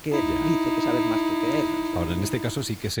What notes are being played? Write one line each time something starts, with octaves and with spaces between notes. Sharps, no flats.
D#4 E4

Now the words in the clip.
que dice que sabes más tú que él? Ahora, en este caso sí que se